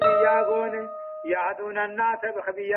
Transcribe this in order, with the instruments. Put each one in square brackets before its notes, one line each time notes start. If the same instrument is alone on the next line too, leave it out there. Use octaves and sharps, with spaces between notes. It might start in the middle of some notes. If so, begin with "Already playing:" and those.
[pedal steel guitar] D#5 E6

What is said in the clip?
بيا غون يهدون الناس بخبية